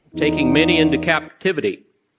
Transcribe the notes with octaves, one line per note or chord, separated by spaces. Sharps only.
E2 D#4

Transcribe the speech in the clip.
taking many into captivity.